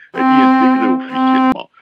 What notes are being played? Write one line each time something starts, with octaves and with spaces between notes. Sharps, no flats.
C4
C4